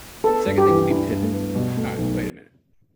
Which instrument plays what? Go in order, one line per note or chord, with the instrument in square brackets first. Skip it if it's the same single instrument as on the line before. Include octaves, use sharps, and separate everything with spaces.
[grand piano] B3 [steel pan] A4
[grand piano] G2
[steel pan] G4
[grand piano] E3
[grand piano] D4 [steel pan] E4
[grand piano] G2
[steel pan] A3
[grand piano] B3
[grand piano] B2 [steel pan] G3
[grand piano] A3
B1